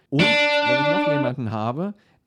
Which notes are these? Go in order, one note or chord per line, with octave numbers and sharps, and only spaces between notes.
D4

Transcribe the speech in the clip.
Und wenn ich noch jemanden habe,